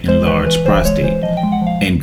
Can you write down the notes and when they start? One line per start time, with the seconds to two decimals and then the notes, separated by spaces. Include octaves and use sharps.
0.08 G#3 C5
0.27 E3 B4
0.46 E3 B4
0.65 E3 C5
0.85 G#3 C#5
1.03 E3 C5
1.23 F3 D#5
1.37 G5
1.43 G#3
1.52 F#5
1.61 F3
1.67 F5